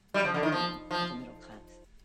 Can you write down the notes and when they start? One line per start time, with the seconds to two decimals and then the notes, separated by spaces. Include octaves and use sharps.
0.14 G3
0.25 F3
0.34 D3
0.43 D#3
0.52 F3
0.91 F3